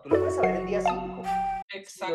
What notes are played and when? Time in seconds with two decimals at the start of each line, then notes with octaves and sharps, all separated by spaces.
0.11 F#2 E4 F#4 A4 D5
0.43 F#1 F#3 A#4 F#5 C7
0.86 F5 A5 D#6
1.25 D#1 G5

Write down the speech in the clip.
tú lo puedes saber el día 5. Exacto.